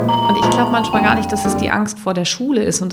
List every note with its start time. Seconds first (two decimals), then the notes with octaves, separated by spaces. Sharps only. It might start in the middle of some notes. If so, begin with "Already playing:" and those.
Already playing: A#2 F3 G#3 B3 E4
0.09 A#5
0.25 A#5
0.42 A#2 F3 G#3 B3 E4 A5
0.77 A5
0.93 F2 D3 G3 A#3 G5
1.45 F2 D3 G3 A#3